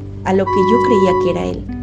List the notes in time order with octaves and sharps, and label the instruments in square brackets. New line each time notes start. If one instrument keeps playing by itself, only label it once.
[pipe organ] F#4 [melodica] B5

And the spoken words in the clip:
A lo que yo creía que era él,